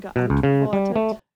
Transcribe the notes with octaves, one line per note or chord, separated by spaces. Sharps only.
B2
C#2
C#3
G3
A3